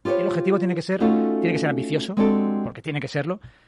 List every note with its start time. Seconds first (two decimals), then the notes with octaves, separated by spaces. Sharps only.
0.05 F4 G4 A4 C5 C#5
1.00 A3 C#4 D#4 F4 F#4 A4
2.17 G#3 C4 D4 F#4 G4 A4